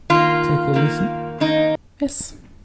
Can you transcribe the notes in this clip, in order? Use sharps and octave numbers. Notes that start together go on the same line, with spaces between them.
D#3 A#3 F4
D#3 A#3
D#3 A#3 D#4